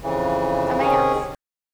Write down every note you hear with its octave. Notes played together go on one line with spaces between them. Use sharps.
F2 C#3 E3
C3 D#3 C#4 G#4